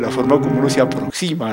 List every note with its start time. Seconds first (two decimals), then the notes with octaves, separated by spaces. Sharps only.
0.03 C3
0.23 C#3
0.43 D#3
0.63 F3
0.84 C#3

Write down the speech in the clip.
la forma como uno se aproxima